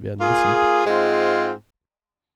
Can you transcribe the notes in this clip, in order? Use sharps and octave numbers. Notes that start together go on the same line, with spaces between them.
A#3 F4 G#4
G#2 G#3 C4 F4